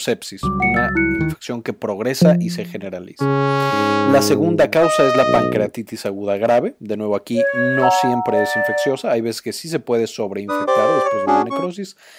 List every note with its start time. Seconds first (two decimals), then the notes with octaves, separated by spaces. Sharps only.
0.43 C#2 F#3 G3 D6
0.60 F#5 C#7
0.76 E6 A6
0.95 E4 F#6 C#7
1.18 D#2 D#3
2.21 F3
3.21 C#3 C#4
3.72 G#2
4.82 D#5
5.24 B1
7.35 C#5
7.82 F#5 A#5 E6
8.32 D5
10.49 D4 B4 D#6
10.67 G4 C5 D5 D6
11.05 C#5
11.27 C#4 D4 F#4 G#4
11.50 C#4 C#6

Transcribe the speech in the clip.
sepsis, una infección que progresa y se generaliza. La segunda causa es la pancreatitis aguda grave. De nuevo, aquí no siempre es infecciosa, hay veces que sí se puede sobreinfectar después de una necrosis,